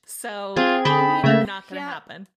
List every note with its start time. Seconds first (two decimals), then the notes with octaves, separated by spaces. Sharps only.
0.56 C4 F4 G#4 G#6
0.85 D3 G#4 G5 A5 B5
1.24 C#3 A3 A#3 E5